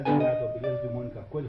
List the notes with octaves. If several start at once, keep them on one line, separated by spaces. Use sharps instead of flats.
D3 B3 D4 A4 B4 G#5
D#5
D5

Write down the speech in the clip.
ligado à beleza de uma única coisa,